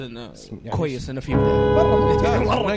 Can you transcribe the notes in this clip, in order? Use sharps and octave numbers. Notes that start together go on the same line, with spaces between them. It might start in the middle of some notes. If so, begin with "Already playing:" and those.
D1 G#2 C#3 G#4 B4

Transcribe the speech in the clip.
إنه يعني كويس إنه في بداية. مرة ممتاز. نقل